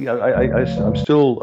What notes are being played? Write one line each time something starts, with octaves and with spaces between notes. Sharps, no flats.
C#5
D5
C#2 C#3 F3 A3 C#5 F5
G#1 F#2 C#3 G#3 B4 D5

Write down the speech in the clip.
Yeah, I, I, I'm still.